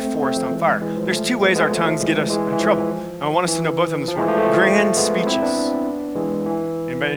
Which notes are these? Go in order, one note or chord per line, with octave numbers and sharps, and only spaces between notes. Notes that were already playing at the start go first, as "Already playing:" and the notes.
Already playing: A3 C4
A3 C4
F3 A3
E3 G#3
E3 G#3
F3
F3 A3
G#3 B3
G#3 B3
F3 A3
F3
E3 G#3
E3 G#3
E3
F3
E3
F3
E3 G#3
F3 A3
F3 A3
G#3 B3
C4 E4
B3 D4
E3 G#3
E3